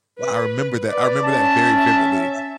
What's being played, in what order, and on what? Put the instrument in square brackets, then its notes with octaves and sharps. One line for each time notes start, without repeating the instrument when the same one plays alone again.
[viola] B4
B4 D5
[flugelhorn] C#4 [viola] E5 [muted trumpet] A5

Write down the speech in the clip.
Wow. I remember that. I remember that very vividly, Yeah.